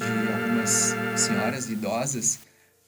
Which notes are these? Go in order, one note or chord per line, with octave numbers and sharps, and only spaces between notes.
A#2 G3 A4 F5